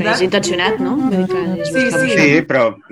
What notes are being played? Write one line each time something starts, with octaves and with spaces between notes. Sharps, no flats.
F4
A4
C4
C4
F#3
F#4
F#3
D5
C5
C5
C#5
C4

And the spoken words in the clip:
Però és intencionat, no? Vull dir que és sí, sí. sí, però,